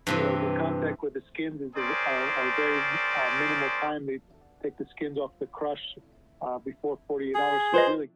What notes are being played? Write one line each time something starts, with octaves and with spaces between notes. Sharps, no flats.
G2 C3 E3
C4 C#4 G#4 A#4 C5 D5
G#4
F4 B4 C5 D#5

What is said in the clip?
you know, the contact with the skins is a, a, a very uh, minimal time. They take the skins off the crush uh, before 48 hours, so it really